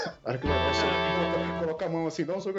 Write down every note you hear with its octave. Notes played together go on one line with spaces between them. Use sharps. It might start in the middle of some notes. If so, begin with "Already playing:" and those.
E2 F3 E4 G4 A4 C#5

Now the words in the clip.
A hora que vai dar um soco, coloca, coloca a mão assim, dá um soco